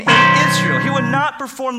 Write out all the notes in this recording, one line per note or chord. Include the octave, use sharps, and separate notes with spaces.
B1 D#3 C#4 B4 C5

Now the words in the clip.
in Israel. He would not perform